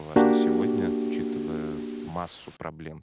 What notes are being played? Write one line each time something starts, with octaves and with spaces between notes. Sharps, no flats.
A#3 D4 F#4 G4